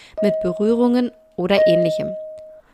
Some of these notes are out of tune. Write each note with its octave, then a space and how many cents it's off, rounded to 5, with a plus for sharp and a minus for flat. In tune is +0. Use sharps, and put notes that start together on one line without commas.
D#5 +30
D#5 +5